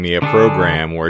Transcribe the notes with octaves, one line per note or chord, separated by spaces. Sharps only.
D3 D4 G#4 A4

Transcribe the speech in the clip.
me a program where